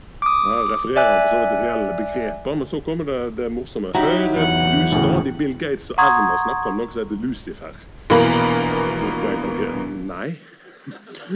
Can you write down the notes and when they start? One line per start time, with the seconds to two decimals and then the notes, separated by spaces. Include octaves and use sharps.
0.22 D6 D#6
0.96 D5 E5 G#5 F#6
3.95 F#3 D#4 E4 F#4 G4 A#5
4.36 E2 F#5
4.92 D2 A2 C#3
5.98 F#5 A#5 C6 C#6 D#6 G#6
8.10 A#1 B2 E3 A#3 A#4 B5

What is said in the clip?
Her refererer han for så vidt reelle begreper, men så kommer det, det morsomme. Hører du stadig Bill Gates og Erna snakke om noe som heter Lucifer? Eh, hvorpå jeg tenker nei.